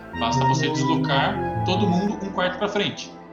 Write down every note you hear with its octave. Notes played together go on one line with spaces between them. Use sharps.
E2 A#5
A#5
C3
A#5
D#3
A#5
C3 B5
D#3
A#5
C3
F3 G#5
A2
A2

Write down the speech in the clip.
Basta você deslocar todo mundo um quarto para frente.